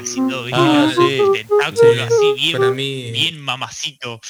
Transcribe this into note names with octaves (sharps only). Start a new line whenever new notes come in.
C4
F4
D#4
D4
D#4
F4
G#4
G4
G#4
A#4
A#4
G#4
G4